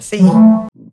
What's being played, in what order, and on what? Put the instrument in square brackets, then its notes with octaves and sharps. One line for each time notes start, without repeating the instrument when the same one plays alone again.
[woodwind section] F#3
E3
A3